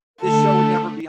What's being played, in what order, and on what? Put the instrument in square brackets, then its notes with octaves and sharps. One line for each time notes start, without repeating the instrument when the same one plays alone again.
[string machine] D3 A3 [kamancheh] A4